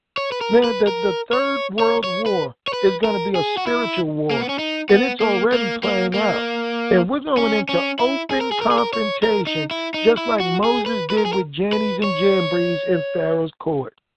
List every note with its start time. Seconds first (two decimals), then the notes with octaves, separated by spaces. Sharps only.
0.18 C#5
0.32 B4
0.41 A#4
0.64 B4
0.87 A#4
1.33 C#5
1.80 C#5
2.04 C#5
2.26 B4
2.68 C#5
2.73 B4
3.04 A#4
3.36 G#4
3.57 F#4
3.67 E4
4.31 A#3
4.41 B3
4.49 C#4
4.59 D#4
4.89 B3
5.20 A#3
5.53 A#3
5.83 A#3
6.14 A#3
7.37 C#4
7.69 C#4
7.99 E4
8.31 G#4
8.41 A#4
8.52 G#4
8.61 A#4
8.71 G#4
8.78 A#4
8.93 C#5
9.23 A#4
9.47 D#4
9.71 E4
9.94 D#4
10.17 E4
10.40 F#4
10.64 G#4
10.86 B4
11.10 B4
11.18 A#4
11.25 G#4
11.33 A#4
11.73 B4
12.04 C#5